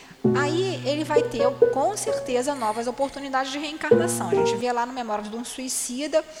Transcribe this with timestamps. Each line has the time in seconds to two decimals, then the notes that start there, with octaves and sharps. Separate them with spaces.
0.24 B2 F#4
1.16 B4
1.39 C#5
1.62 B4
2.08 C#5
3.91 A#2 B4
4.32 G4
4.37 A#4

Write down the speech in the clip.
Aí ele vai ter, com certeza, novas oportunidades de reencarnação. A gente vê lá no Memórias de um Suicida,